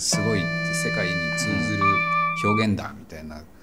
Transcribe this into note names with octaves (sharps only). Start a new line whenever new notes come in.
E3 F3 D5 E5
D6